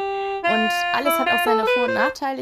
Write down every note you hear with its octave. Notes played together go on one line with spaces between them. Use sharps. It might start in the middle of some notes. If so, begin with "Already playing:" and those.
Already playing: G4
F4
E4
F4
A4
A4
B4
C5
C5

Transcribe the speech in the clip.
Ähm, und alles hat auch seine Vor- und Nachteile.